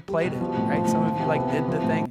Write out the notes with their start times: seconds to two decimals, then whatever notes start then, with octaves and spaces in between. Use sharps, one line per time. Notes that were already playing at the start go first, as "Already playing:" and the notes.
0.08 G3
0.24 B2
0.40 F3
0.56 A2
0.72 F3
0.88 A2
1.04 F3
1.20 C3
1.36 B3
1.52 E3
1.68 F3
1.84 A2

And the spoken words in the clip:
played it, right? Some of you like did the thing,